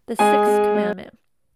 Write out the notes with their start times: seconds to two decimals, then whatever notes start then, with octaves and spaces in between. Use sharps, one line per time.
0.19 G#3 G#4 G#5
0.47 G#3
0.75 G#3